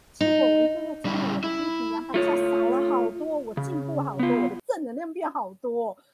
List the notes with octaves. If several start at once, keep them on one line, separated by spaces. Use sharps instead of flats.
D#4
G3 C#4 E4
E4
A3 F4 C#5
C#3
B3 F4